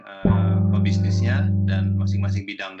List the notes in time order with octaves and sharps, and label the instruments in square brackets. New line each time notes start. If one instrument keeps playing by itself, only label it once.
[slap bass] G2 F3 G3